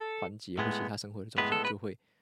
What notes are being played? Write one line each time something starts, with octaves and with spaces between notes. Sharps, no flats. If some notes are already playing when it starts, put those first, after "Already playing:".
Already playing: A4
A2 G#3 B3
A2 G#3 B3 B4
A4
B4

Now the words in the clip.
环节或其他生活的重心就会